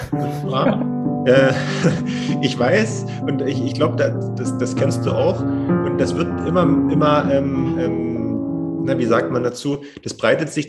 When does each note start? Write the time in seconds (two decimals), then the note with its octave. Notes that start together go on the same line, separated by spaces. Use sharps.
0.12 D3
0.43 G3
0.74 B3
1.05 D3
1.36 D3
1.67 G3
1.97 B3
2.29 D3
2.60 A#2
2.90 G3
3.22 C4
3.53 A#2
3.83 A#2
4.14 G3
4.45 C4
4.77 A#2
5.06 F2
5.38 C#3
5.69 F3
5.99 F2
6.30 F2
6.62 C#3
6.92 F3
7.24 F2
7.54 E3
7.84 G#3
8.16 C#4
8.47 E3
8.78 E3
9.08 G#3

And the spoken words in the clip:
Und zwar, äh, ich weiß, und ich, ich glaube, da, das, das kennst du auch, und das wird immer, immer, ähm, ähm, na, wie sagt man dazu, das breitet sich,